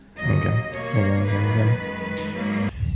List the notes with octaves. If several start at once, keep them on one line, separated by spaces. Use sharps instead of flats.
D#2 C#3 F#3 A#3 D#5
B2 A#3 C#5
F#2 D#3 A#3 B4
F#2 D#3 G#3
G#2 F#3 A#3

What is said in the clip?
Igen, igen, igen, igen.